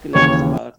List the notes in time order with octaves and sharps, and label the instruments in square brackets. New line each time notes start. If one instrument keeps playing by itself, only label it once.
[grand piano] D#2 C#3 E3 [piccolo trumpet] C#5